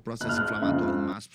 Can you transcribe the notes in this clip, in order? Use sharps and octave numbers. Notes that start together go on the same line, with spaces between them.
F#1 F#6
F6
F#6
F2 C#3